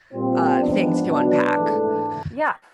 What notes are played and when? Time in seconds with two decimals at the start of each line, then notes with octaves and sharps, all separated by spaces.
0.13 A#2 G3 A#3 C4
0.60 G#2 F3 G#3 B3 D4
1.07 B2 F#3 B3 D4
1.53 G#2 E3 A3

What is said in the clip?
uh thing to unpack. Yeah.